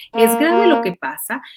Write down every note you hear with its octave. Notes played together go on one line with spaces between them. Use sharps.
A#3
A#3